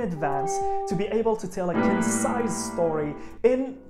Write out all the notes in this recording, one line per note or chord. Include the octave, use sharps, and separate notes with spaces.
G4
A2 G3 A#3 B4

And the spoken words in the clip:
advance to be able to tell a concise story in